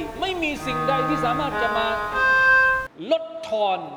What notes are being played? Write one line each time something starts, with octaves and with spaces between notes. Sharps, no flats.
D#3
G#3
C5